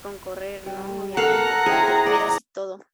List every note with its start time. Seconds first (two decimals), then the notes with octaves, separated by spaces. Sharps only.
0.66 G3
1.17 A4 A#4 F5 F#5 A#5
1.66 F3 E4 G#4 G5
2.06 D5